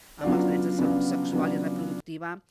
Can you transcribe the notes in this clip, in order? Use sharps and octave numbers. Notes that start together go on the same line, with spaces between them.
D5
C#3 F#3 B3 D4 F4 F5
C#3 F#3 B3 D4
C#3 F#3 B3 D4